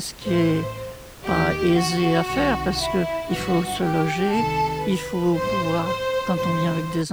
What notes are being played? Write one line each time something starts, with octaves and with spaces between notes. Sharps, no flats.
A1 A2 E3 C5
D#2 D#3 G4
F#4
C2 C3 D#3
E4
G1 G2 E3 F#4
G4
C2 C3 D#3 A4
B4
A1 G2 E3 C5
C5
G1 G2 E3 C5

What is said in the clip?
ce qui est pas aisé à faire parce que il faut se loger, il faut pouvoir, quand on vient avec des